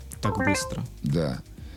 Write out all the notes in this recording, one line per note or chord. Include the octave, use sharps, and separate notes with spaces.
C5
A4
C4
D4
C5